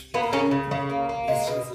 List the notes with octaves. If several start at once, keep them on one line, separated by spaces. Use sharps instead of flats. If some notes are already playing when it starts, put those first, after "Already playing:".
A#3 B3
C#3 A#3 C#4
C#3
C#3
A#3
A#3
G#3
B2